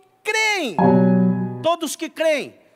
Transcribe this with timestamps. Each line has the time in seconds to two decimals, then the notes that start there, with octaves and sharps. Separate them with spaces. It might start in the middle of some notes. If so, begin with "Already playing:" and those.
0.79 B2 F#3 G3 G#5